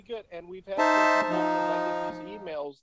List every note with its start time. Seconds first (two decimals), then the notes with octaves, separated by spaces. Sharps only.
0.78 D#4 C5 E5 A5
1.29 F3 D#4